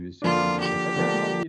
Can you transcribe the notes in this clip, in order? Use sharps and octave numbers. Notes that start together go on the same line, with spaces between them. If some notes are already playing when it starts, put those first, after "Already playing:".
D3 F3 A#3 D4 F4
G4
D3 F3 A#3 D4